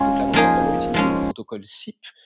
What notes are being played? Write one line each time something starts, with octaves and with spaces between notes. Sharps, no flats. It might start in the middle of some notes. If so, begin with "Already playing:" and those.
Already playing: G#3 C#4 F4
F3 A#3 D#4 G#4
F3 G#3 C#4